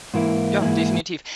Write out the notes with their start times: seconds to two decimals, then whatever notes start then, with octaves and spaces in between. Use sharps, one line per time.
0.14 G#2 E3 A#3 E4
0.62 G#2 E3 A#3 E4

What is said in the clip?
Ja, definitiv.